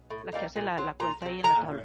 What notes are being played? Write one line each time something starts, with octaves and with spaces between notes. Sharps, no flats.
A2
G3 A#3 D#4
A#2
F#3 C4
A#2 A#5
F#3 C4
D3 A#5